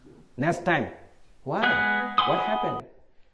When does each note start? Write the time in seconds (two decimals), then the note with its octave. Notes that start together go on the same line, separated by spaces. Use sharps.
1.63 G#3 B3 G#4 F#6
2.18 F#5 G#5 B5 C6 D#6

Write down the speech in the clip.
Next time. Why? What happened?